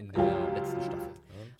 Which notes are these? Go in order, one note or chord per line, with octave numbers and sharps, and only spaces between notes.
C#2 F3 F#3 F4 G4